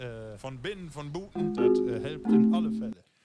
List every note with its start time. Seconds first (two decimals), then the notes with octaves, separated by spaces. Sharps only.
1.35 G#3 F4
1.58 C4 F4 F#4 G#4
2.25 A3 C4 D#4 G4